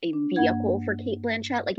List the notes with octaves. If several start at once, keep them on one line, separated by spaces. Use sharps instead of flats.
D4
G2 A#3 F#5 G#6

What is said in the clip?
a vehicle for Cate Blanchett. Like